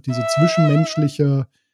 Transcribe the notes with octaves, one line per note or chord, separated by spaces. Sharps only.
E5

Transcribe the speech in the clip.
diese zwischenmenschliche